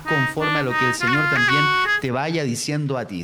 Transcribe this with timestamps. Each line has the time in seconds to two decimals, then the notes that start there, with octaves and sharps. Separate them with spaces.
0.06 D#4
0.38 D4
0.69 D#4
1.01 F4
1.08 F#4
1.15 F4
1.37 G#4
1.49 F#4
1.86 G#4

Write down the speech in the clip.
conforme a lo que el Señor también te vaya diciendo a ti.